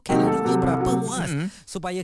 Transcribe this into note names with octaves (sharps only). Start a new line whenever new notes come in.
C3 D#3 F#3 A#3 G4
C2 A4
C3 F#3
C2
F#3
C3